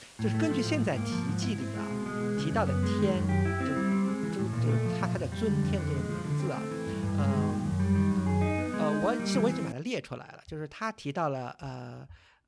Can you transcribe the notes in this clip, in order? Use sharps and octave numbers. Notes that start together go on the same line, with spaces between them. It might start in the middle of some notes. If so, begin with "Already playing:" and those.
A2
A3
F3
A2
G#2
A#3
F3
G#2
E4
C4
G#3
B2
G#3
E3
C#3
F#2
B3
G#3
D#3
F#2
G4
E4
C4
G3
C4
G#3
E3
A2
A#2
A3
F3
A#2
F2
G3
D3
F2
D3
G#3
F3
D3
C4
A3
E3
G2
G2
G#3
D#3
G2
F#2
G3
D#3
F#2
G#4
D#4
B3
G#3
D#4
A#3
G3
E3
C4